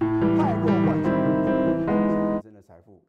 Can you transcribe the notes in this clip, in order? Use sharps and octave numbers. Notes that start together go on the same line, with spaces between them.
A2
E3 G3
A2
E3 G3
D#3
G3 C4 E4
D#3
G3 C4 E4
E3
G#3 B3 D#4
E3